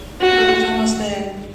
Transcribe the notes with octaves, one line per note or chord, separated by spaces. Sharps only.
F#4